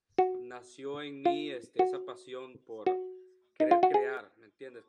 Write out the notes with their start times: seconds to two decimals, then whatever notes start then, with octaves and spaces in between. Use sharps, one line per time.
0.18 F#4
1.25 F4
1.79 F#4
2.86 F#4
3.60 D#4
3.71 F4
3.83 F#4
3.94 G#4